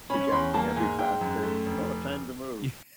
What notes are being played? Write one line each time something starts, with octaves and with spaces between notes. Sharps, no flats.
C#4 B5
C6
E2 B5
A#3 A5
G#2 G#5
G#2 G5
F#2
A3
F1